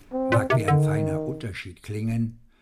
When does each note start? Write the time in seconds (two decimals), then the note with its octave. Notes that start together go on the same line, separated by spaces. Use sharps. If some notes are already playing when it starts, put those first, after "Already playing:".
0.13 C4
0.32 A#2
0.50 C3 D#3
0.68 D3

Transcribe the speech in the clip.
mag wie ein feiner Unterschied klingen,